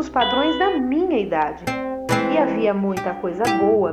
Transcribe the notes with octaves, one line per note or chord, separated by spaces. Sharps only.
B4
C4
E3 G#3 C4
G4
E4 G4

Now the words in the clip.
os padrões da minha idade. E havia muita coisa boa,